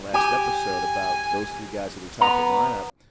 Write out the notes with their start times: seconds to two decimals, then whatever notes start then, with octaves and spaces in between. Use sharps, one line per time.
0.14 G4 G#5
2.21 B3 A#5